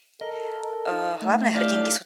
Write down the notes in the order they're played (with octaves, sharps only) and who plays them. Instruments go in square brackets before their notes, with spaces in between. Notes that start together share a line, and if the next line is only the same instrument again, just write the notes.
[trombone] A4 [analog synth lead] A#4 [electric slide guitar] D#5
[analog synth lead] D#4
[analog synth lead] A3 [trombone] D#4
[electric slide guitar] D4 E4 D5 [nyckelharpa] G4 F5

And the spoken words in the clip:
Eh, hlavné hrdinky sú